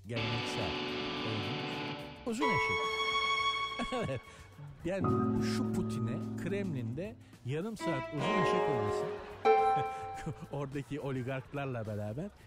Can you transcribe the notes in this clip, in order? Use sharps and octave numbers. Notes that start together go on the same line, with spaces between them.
B2 D3
A4 B5 C#6
C2 A2 F#3 D#6
E4
G#2 F#3 A#3
A4 C5 G5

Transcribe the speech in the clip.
geleneksel oyunumuz uzun eşek. evet. Yani şu Putin'e Kremlin'de yarım saat uzun eşek oynasın. Oradaki oligarklarla beraber